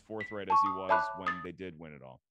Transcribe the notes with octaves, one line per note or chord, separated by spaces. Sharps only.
B6
A5 C#6
D#6
C#5 E5 A5 B5 D6 F#6
D#6 A6